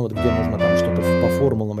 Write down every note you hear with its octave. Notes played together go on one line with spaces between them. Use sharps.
E2 E5
F2 D5
C5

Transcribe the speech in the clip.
вот где нужно там что-то по формулам